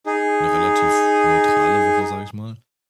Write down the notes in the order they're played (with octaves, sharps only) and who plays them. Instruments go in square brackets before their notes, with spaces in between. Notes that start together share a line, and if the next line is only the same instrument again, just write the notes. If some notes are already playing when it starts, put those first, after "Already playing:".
[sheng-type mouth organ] D#4 G#4